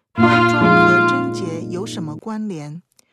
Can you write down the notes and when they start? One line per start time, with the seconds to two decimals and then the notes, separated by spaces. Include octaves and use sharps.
0.17 A#2 F4
0.61 F3 G#3 D#4 F4